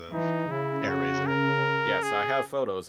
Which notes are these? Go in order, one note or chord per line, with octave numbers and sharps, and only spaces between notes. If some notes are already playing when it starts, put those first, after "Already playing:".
E3 D#4
C#3 E4
C#3 F#4
A#4
G#4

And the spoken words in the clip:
of Air Razor. Yes, I have photos